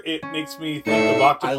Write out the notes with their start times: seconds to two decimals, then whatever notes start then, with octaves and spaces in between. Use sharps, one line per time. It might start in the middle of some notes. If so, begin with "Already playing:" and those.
0.22 C#4
0.87 A2 A3 D#4 D5 E5 C7 C#7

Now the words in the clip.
It makes me think of octopus.